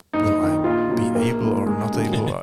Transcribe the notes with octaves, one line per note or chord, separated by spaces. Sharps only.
F#1 D#4
F2 D#3
A#1 F4
A#2 F#3 A#3
A#1 A#3
A#2 G#3 D#4 G#4
F1 G#3
D#2 D3 F#3 A#3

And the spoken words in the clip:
will I be able or not able?